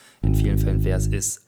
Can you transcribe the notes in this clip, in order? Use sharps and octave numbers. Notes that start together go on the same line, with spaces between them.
G#1